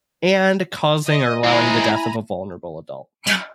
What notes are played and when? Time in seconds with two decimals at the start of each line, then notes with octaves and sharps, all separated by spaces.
1.07 D#5
1.44 G#3 C4 E4 G#5 A#5 B5